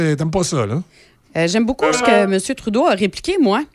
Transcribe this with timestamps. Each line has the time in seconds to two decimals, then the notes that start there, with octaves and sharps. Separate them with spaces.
1.82 D#3
1.92 B3
2.02 A#3